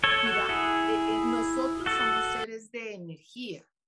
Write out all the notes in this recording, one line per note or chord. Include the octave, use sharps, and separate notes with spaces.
A4 C#5
F#4 A4
E4 G#4
F#4 A4